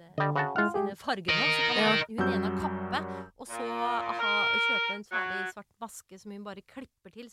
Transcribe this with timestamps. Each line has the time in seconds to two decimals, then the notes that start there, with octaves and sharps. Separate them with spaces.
0.18 D3 G3 D#5
0.36 C#3 F#4 A5
0.56 G#3 E4 F4 F#5 F6
0.74 G#3 G4 G#4
1.29 A#4 D#5
2.18 F#2 F#3 G3 F#4 E6 G6
3.49 A#2
4.19 A#4
5.12 F#3